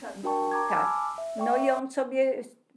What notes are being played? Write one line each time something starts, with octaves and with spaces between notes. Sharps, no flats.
D4 F#4 A#4 G5 A5 C#6
A#5 D6 G#6
G#5 A5 B5 D6 E6 F6
E5
D5 G5 C#6
E5